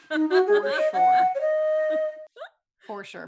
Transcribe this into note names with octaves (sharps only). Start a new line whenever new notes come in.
D#4
F#4
G#4
C#5
D#5
F#5
C#5
D#5